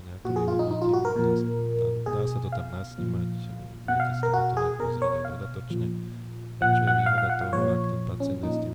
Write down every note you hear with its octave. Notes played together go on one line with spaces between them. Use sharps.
A#2 F3 F#4
G#4
F4
D#4
D#4
F4
F#4
A#4
A#2 F3
B2 G#4
F5
A#2 F3
B2 F#5
F5
A#4
F#4
G#4
B2 A#4
C#5
F5
A#2 F3
A#2 F3 F#5
F#5
F5
F5
F#5
F5
A#2 F3 C#5
C#4
A#2 F3 D#4